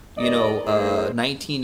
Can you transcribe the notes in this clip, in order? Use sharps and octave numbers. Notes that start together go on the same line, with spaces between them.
D#2 G#3 A#4 D5 D#5
A3 A#3 D#4 E4 G#4 C5